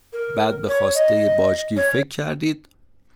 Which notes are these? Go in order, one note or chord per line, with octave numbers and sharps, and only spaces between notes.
A#4
C#5
D#5
C#5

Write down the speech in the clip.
بعد به خواسته باجگیر فکر کردید